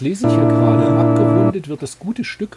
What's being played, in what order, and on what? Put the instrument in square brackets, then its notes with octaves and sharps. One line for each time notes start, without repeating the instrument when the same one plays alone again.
[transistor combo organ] A#2 D4 E4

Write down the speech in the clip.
lese ich hier gerade. Abgerundet wird das gute Stück